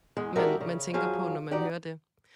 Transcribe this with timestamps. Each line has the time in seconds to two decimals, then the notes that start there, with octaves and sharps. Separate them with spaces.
0.17 E2 G#3
0.35 G#3 D4 F#4 G4 A#4 E5
0.60 C#3
0.93 F2 F3 F#3 G#4 F5
1.51 D#4 F#4 G4 D5 F#5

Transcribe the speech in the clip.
man, man tænker på, når man hører det.